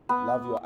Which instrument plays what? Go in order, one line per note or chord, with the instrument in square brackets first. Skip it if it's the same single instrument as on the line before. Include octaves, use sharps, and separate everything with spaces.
[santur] B3